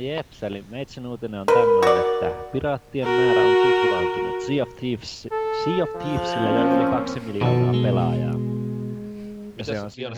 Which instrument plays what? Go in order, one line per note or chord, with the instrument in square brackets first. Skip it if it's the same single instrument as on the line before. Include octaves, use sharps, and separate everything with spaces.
[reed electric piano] A#4 [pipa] B4
[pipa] F#4 D5
[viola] F#4 A#4
[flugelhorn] A4
F3
[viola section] A#3 C4 C#4
[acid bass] B2 [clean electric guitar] D#3 F3 A4
[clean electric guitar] G#3